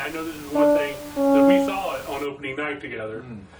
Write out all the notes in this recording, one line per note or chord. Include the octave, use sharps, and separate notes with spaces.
D4
C#4